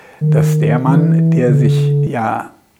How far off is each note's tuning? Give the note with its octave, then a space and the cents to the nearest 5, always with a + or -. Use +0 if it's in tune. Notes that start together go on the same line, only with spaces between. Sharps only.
D#3 -25
E3 -15
D3 -35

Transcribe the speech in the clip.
dass der Mann, der sich ja